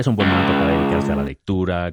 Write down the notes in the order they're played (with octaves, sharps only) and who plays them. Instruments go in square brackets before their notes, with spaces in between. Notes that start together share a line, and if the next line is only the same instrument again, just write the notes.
[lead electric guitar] C#2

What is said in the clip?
es un buen momento para dedicarse a la lectura,